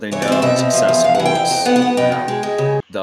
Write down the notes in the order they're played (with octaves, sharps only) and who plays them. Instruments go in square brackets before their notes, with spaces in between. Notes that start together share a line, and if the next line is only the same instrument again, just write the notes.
[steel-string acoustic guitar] E3 C#5
D5
C4 E5
B2 E5
B2
F3
E2
E2 F5
F#5
E3
G5
F2
F2
B3 F#5
F#5
B3
B2 G5
B2
G#3
G#3
C#3